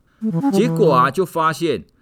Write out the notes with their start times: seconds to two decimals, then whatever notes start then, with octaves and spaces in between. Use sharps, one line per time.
0.22 A3
0.32 E3
0.42 C#4
0.52 G3
0.62 E3